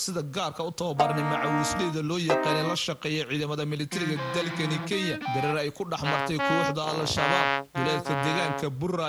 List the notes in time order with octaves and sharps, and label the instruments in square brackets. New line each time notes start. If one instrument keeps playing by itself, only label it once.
[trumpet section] A#3 D4 D#4 [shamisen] D#5 F5 F#5
[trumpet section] C4 D#4 [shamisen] G4 C5 E5
[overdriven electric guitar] F3
E3 C5
E3 F3
D#4
D4 G5
[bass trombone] C#3
C#4
A#1
C#3
F3
C#3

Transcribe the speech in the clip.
sida gaarka u tababaran macawiisleyda loo yaqaanay la shaqeeya ciidamada militariga dalka kenya dareer ay ku dhex martay kooxda al-shabaab. Duleedka deegaanka burra